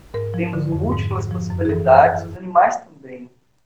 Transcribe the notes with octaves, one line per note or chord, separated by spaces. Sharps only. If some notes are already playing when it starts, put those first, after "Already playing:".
G#2 A#4
F3
D3
F2
G#2
G#2
F3
F#2
G#4
E3 A4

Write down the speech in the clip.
temos múltiplas possibilidades, os animais também.